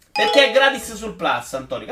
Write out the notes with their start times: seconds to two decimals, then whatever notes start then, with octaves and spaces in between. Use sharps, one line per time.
0.16 G#5
0.22 A4
0.28 B4
0.33 E5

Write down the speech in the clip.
Perché è gratis sul Plus, Antonio?